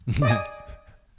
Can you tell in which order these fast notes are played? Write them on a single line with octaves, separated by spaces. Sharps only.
D5 D#5 D#6 G#5